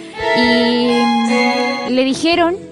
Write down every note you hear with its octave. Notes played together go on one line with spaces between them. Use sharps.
A4 A#4 E5
G#5 C6
B3 C#5 G#5 C7